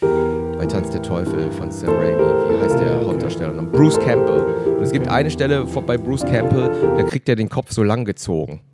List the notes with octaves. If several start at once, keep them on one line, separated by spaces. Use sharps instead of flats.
E2 E3 G4 A#4
A2 E3
G2 E3
A2 E3 A4 C5
G4 A#4
A2 E3 A4
A#4
F4 A4
F2 E3
A2 E3 G4 A#4
A4 C5
G4 A#4
F2 E3 G4 A#4
E4 G4
E2 D3
F2 E3
F2 C3 E3 D4 F4
F4 A4
F4 A4
E2 C3 E3 G4 A#4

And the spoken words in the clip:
bei Tanz der Teufel von Sam Raimi. Wie heißt der Ja, okay. Hauptdarsteller? Bruce Campbell. Und es gibt Okay. eine Stelle bei Bruce Campbell, da kriegt er den Kopf so lang gezogen.